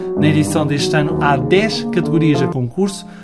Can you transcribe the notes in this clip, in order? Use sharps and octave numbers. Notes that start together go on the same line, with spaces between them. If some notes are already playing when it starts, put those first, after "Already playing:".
Already playing: F#3
G2
D#3
F#3
D#2
C#3
A#3
D3
F3